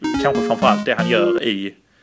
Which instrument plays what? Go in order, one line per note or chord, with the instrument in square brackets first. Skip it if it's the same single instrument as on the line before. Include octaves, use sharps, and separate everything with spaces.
[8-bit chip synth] D#4
C#4
[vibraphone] G#4
[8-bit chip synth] A#3
G3
G#3
F3
[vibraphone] F4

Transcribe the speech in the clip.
kanske framförallt det han gör i